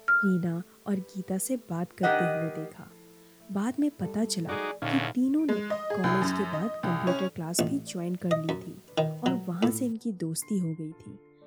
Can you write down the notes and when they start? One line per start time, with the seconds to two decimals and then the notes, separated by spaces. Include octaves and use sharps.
0.08 F6
2.03 D#3 G4 D#5 F#5
4.00 G3 A4
4.49 D#4 F#4 G#4 D5 D6
4.82 E2 A#2 D3 C#4 D#4 F5 F6
5.49 G#3
5.70 D#5
5.90 G#4
6.04 C2
6.22 F#2
6.53 D#5
6.83 C2
7.07 C#4
7.59 A1
8.31 D#5
8.49 F#2
8.98 D#3
9.26 F#3
9.63 A2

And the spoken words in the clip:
रीना और गीता से बात करते हुए देखा। बाद में पता चला कि तीनों ने कॉलेज के बाद कंप्यूटर क्लास भी ज्वाइन कर ली थी और वहाँ से इनकी दोस्ती हो गई थी।